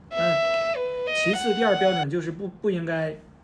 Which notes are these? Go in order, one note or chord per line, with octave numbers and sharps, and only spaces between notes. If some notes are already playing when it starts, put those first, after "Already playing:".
E5
B4
D#5
F#5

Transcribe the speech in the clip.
那其次，第二标准就是不不应该，